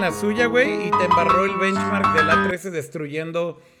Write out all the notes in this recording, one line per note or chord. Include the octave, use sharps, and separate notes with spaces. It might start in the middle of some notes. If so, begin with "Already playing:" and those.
Already playing: A#5 C#6
G#2
E3
G#3
G2 B5 D#6
B5 D#6
G3
C#6 E6
G3
G2
G2 C#6 E6
E6 G#6
G3 D#6 G6